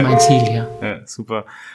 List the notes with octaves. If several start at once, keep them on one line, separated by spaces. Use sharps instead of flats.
F#4 G#4 A4 F5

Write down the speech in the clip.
ist mein Ziel, ja. Ja, super.